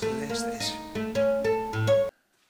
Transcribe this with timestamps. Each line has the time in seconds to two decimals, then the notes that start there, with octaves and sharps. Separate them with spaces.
0.02 A3
0.29 A#3
0.60 D#4
0.95 A3
1.15 C#4
1.44 A4
1.73 A2
1.87 C#5